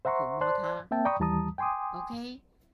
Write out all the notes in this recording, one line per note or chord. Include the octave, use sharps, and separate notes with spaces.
C5 E5 F#5 A#5 C6 C#6
C5 D5 A5 C6 F#6
A#3 C4 E5 G5 A5
D5 G5 A#5 B5 C#6 D#6
D#2 E3 G3 A5 A#5 D#6
G5 G#5 C6 D6 D#6